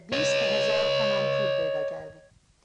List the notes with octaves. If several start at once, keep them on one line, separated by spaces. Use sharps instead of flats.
C#5 D#5